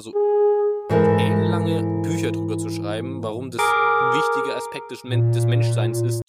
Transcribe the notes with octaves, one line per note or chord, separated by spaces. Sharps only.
G#4
G#2 E3 A4 A#4
G#4 A#4 D6
A#2